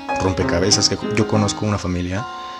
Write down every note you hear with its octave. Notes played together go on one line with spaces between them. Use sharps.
C#4 G#5
C3
D#3
G#3
D#3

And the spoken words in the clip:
rompecabezas, que yo conozco una familia,